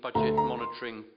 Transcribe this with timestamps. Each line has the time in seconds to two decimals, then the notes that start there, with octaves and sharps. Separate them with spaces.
0.15 D2 D3 A3 A#5
0.37 A#5
0.59 C6